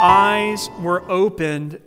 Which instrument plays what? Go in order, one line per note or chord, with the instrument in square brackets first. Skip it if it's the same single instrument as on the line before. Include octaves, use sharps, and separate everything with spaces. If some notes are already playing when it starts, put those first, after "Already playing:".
Already playing: [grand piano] A5
B5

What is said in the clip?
eyes were opened